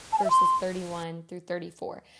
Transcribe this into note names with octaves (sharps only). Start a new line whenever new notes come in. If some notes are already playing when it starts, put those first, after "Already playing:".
A5
G#5
E5
C6